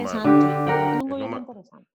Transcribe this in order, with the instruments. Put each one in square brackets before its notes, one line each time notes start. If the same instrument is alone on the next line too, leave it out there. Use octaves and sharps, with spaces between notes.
[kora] D3 G4
A#4 F#5 G5